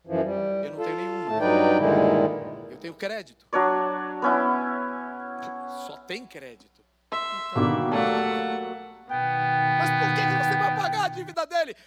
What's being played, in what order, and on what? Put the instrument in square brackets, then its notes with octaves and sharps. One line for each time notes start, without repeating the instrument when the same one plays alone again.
[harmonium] F#2 E3 F3
G3
F4 A4
A2 A3 A5
G2 F#3 D#4 B4 D5 G5
G2 A#2 D3 D#3 G#3 E4
[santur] F#3 D4 C#5 D5
B3 C#4 E4
[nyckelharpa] E5 [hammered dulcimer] C6
[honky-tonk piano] B2 D3 D#3 [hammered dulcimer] G3 A#3 B5
[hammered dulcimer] F#3 [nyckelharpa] A3 F#5 [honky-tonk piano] D5 F5 A5
[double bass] B2 D#3 [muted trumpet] B3 [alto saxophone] G5